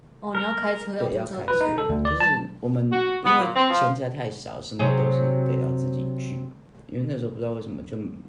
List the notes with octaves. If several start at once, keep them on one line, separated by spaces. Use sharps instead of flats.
A#4
B4
D#4
A4
D2
D5
A5
F#4
B3
A#2
C4
F3
C3 F#3 G#4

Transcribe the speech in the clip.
哦，你要开车要要开车，就是我们因为钱实在太少，什么都是得要自己去，因为那时候不知道为什么就。